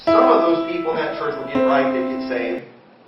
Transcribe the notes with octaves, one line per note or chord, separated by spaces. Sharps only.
E4
C4